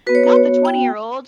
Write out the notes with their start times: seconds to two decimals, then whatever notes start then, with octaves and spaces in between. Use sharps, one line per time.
0.07 B3 F#4 B4
0.15 C#5
0.24 B4
0.36 C#5
0.65 G5